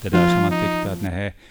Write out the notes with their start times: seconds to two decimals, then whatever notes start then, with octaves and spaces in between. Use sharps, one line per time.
0.13 F3 F4
0.51 D#4